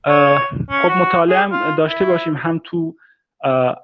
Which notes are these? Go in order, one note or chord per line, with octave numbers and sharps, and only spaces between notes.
C#5
C#4
F#4
G#4
F4
E4